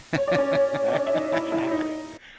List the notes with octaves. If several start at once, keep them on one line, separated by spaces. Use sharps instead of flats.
C#5
D5
C#4 C#5
C#5
D4 D5
E5
D#4 D#5
E4 E5
E4 E5
D#4 D#5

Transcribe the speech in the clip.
exactly, exactly.